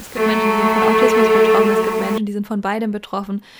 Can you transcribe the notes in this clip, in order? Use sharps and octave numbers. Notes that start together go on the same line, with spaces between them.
F#3 A3